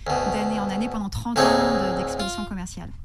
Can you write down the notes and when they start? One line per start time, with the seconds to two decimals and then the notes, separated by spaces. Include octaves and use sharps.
0.07 D2 B2
1.36 D2 A2 C4 D#4 G#4 C#6
2.20 F4